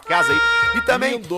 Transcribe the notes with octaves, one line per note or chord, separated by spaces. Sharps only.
A#4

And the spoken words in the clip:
casa aí. E também,